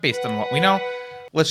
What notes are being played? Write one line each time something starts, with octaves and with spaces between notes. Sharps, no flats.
B4 F#5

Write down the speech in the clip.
based on what we know, let's